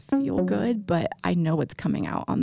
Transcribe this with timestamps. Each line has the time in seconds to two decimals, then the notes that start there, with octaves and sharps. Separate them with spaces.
0.12 C#4
0.38 F#3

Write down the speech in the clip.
feel good, but I know what's coming out on